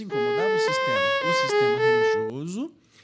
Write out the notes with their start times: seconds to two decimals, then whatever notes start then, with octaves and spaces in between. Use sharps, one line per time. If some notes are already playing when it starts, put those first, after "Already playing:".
0.11 G#4
0.40 A4
0.68 C5
0.96 C#5
1.24 C5
1.52 G#4
1.80 A4